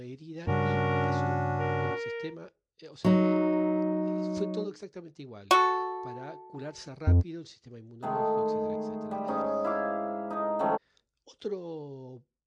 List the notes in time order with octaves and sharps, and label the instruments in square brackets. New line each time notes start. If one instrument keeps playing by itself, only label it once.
[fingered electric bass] G2 C#3 G3 [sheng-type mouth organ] C#4 D4 F#4 [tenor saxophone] A#4
[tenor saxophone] A#4
[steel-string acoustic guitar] F#3 D#4
[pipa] F#4 A4
[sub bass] F2
[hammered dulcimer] D#3 G#3 A3
G3
G#2 C#4 D#4
E4 F5 D6
D#4 A#4
D#3 F3 A3 C#4